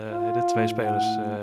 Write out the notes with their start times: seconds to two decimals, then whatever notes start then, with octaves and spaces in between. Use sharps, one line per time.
0.12 F4
0.56 A2
0.84 F#5